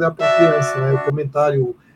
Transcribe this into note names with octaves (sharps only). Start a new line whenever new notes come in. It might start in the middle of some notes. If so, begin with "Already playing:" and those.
F#4 D5 E5 A5
D4 F#4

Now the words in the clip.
dar para uma criança, né? O comentário